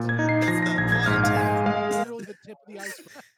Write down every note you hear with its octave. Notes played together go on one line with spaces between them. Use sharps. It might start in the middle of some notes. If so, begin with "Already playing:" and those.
Already playing: A#2
G#6
D#4
C7
F3 A#6
A#6
A#1 G#6
G#6
G#2 F6
F5
G#3 G#5
G#3 F5